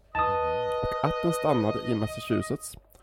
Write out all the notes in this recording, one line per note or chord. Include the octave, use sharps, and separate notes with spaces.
B4 D#5 A5 D#6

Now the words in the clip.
Mhm. och att den stannade i Massachusetts